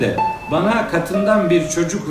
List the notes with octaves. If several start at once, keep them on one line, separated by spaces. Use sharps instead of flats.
A5
C#4
D#5